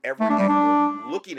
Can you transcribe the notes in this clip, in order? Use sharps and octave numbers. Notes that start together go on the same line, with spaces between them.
A3
D4
G3
D4